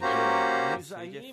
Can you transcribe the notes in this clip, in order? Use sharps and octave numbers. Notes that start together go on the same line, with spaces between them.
A#3 C#4 F#4 G4 C5 A#5